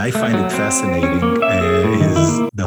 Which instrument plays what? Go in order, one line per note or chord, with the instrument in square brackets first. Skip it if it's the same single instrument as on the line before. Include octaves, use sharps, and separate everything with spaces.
[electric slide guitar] A3
F#3
C4
C#4
A#3
E5
G#4
A2
D#3
E4
A#3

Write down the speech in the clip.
I find it fascinating. Uh, is the